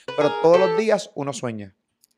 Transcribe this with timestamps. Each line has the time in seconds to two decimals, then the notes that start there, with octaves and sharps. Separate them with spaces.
0.08 B4
0.21 G#4 A#4
0.54 G4 A4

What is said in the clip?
Pero todos los días uno sueña.